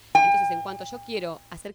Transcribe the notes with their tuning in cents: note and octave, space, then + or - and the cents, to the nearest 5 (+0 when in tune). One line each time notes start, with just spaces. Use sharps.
G5 +40